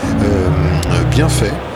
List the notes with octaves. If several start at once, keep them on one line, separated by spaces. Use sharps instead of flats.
G1 E2 A2 C#4
E2 D3 D#3 F3
C2 B2 D#3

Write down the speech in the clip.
euh, bien fait.